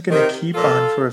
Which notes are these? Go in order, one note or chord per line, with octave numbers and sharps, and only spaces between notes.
C3 D#3
A#2 F3 F4 A4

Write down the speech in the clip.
going to keep on for a